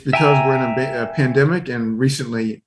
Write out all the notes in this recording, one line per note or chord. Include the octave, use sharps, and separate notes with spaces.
E5 G5 G#5 A#5